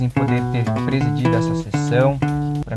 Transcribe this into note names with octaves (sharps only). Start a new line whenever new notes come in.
C#3
B2
A2
B2
D3
E3
D3
D3